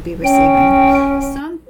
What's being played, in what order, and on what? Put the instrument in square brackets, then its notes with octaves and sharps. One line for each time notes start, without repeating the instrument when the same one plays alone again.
[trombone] C#4 [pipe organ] G5